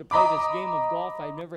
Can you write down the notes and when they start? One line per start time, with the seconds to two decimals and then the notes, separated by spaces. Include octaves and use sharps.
0.11 D#5 A#5 B5 D6